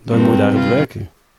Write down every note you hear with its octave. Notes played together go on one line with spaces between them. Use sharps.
G2 G#3 C4
C3 E4 F4